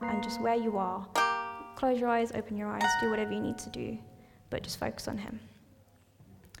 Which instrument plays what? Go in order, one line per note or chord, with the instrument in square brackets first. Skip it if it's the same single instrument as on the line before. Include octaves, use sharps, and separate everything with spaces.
[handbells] A#3 B4 A#5 C7
[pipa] A#3 G4
[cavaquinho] F#5 A#5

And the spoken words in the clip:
And just where you are, close your eyes, open your eyes, do whatever you need to do, but just focus on Him.